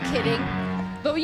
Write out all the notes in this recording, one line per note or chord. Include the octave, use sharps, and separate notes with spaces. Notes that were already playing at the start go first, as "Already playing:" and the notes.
F2
F#2
C#3
F#2
F#2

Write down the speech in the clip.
kidding? But when